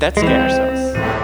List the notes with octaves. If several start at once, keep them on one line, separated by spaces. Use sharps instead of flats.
G#3
E3
C4